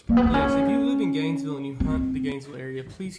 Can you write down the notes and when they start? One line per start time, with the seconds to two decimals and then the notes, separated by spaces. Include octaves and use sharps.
0.09 A#3
0.17 B3
0.25 C4
0.34 C#4
1.80 C4